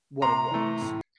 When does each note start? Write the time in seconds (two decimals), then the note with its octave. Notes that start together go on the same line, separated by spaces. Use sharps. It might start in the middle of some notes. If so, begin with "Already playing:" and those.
0.22 C3 A#5 C6
0.51 E3 A3
0.81 A2